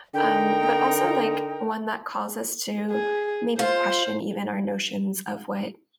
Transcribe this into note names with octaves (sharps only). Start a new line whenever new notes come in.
D3 D#4 A#4 G5
G#4
F4 C5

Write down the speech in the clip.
um, but also like one that calls us to maybe question even our notions of what